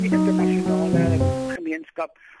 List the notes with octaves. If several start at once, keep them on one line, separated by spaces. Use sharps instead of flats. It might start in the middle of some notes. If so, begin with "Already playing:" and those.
Already playing: F#3
D#4
F#4
F#3
C3 E3
G2
F#2 C4